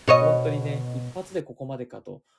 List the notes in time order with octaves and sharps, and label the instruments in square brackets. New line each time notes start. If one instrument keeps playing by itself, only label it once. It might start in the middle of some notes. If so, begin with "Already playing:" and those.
[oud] B2 C#5 D#5